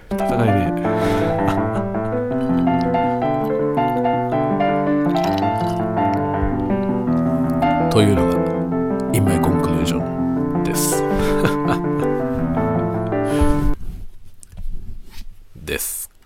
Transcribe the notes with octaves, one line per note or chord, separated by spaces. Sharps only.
G3
E5 G5
B2
D4 D5 F5
F3
A2 A4
G2 A4
E3
E5 G5
G2
A2
G3
A2
B3
C3
F2
B2 F5 A5
B3
F5 A5
B2
D3 E5 G5
A3
A4 C5
D3
B2 F5 A5
B3
F5 A5
B2
D3 E5 G5
G3
D5 F5
D3
D4
F3
E5 G5
G2
A2 F5 A5
F3
A2
G2 F5 A5
D3
G2
B2
G3
B2
E2
C3
E2
D4 F5 A5
E3
C3
F2 A4 C5
E3
F2
C3 A4
G3
C3
E2 G4
D3
A4
E2
F2
C3
F2
D3
F3
D3
D3 G4 B4
G3
A4
D3
D3
F3
D3
B3 G4
C3
E2
A2 A4
F3
A2
D4 G4
D3
A4